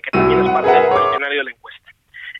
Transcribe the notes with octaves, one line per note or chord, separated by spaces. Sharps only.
C2 F#4 E6 D#7
F#5
G#4 A#4 B4 E5 F#5
C#5 D6